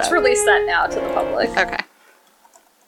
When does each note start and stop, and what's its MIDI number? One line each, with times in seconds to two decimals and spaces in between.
0.11 0.70 68
0.87 1.34 51
0.87 1.34 52
0.87 1.34 61
0.87 1.34 62
0.87 1.34 65
0.87 1.34 72
1.38 1.73 53
1.38 1.73 58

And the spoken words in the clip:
Let's release that now to the public. okay.